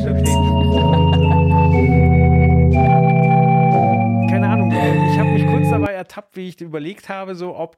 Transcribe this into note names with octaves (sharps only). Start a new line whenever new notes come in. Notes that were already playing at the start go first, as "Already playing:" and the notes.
Already playing: E2 C#3 F#3 A3
A#5
F2 C#3 E3 A#5
A5
E2 C3 E3 F#5
C3 E3 A3 G5
G5
A2 F#3 A#3
G#5
G2 D3 F3 A5
G#5